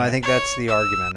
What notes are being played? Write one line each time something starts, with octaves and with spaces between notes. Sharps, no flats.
C#5
E6